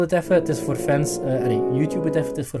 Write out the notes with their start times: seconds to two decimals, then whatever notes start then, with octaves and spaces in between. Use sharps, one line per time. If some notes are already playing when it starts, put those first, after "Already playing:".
0.21 A#1 A2 F#3 E4
0.77 F4
1.31 C2 B2 G#3 C#4 F#4
1.86 B4